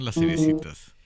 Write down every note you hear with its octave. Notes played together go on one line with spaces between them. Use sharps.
E3
E3
D#3